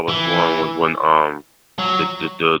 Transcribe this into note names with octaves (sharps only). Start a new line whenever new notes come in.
E3
F#3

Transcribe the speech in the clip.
was going was when um the the the